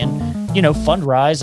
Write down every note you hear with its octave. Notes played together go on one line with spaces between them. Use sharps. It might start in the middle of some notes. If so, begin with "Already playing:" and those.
D3 G#3 D4
F2 D3 A#3
G#3
A#2 E3
A#1 C#3 A3